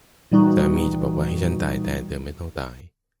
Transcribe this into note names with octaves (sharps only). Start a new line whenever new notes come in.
A#2 E3 G3 D#4 F#4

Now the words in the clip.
สามีจะบอกว่าให้ฉันตายแต่เธอไม่ต้องตาย